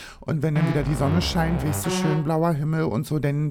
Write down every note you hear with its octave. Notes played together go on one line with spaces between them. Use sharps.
E3
G1
F#2
C#2
C2
G2
F#3